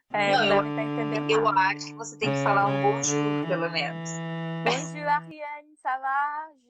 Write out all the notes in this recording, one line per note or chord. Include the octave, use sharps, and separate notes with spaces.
D3
C#3
C#3
D3
E3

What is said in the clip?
É, não, não devem estar tá entendendo eu nada. acho que você tem que falar um bonjour, pelo menos. Bonjour, Ariane, ça va?